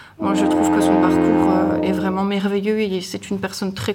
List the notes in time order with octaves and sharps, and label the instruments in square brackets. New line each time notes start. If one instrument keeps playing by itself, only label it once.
[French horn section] F2 D#4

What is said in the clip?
Moi, je trouve que son parcours euh, est vraiment merveilleux et c'est une personne très